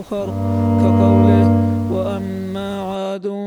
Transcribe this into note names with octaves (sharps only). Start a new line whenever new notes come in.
G2 A#3